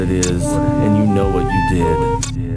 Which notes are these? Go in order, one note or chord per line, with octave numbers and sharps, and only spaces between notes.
D4
G4
A5
A#4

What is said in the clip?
it is, and you know what you did.